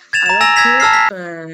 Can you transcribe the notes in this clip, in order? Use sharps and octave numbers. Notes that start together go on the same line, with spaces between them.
G#6 A6 E7 F7
A#5 E7
G#5 E6 A#6 F7
E6 G#6 A#6 B6 F7
A5 E6 F6 C7
B6